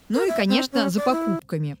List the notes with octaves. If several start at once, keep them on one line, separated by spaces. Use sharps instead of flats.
A#4
E5
C4
C#4
D5
E4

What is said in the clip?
Ну и, конечно, за покупками.